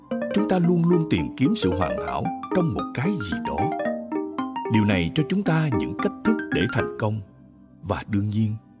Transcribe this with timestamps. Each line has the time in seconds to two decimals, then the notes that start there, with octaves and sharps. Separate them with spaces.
0.11 A#3 C5
0.22 D5
0.31 C5
0.38 D#4 G#4
0.64 A#3
0.91 D#4 G#4
1.18 D4
1.45 G#4
1.62 A#4
1.72 D4 C5
1.82 D#5
1.90 D5
1.98 G#4
2.08 F5
2.25 C4 G5
2.43 D6
2.51 D#4 G#4
2.60 D6
2.79 C4 D#6
3.05 D#4 G#4
3.20 F6
3.32 A#3 G6
3.45 A#5
3.58 D#4 G4 G5
3.72 F5
3.79 D5
3.85 A#3 D#5
4.12 D#4 G4
4.38 C4 C6
4.56 A#5
4.65 G4
4.74 A#5
4.92 C4
5.18 G4
5.46 C4
5.72 D#4 G4
5.99 C4 D6
6.25 D#4 G4 F6
6.39 G6
6.52 C4 G#6
6.61 G6
6.69 F6
6.78 F4 G#4 G6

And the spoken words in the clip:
chúng ta luôn luôn tìm kiếm sự hoàn hảo trong một cái gì đó. Điều này cho chúng ta những cách thức để thành công. Và đương nhiên,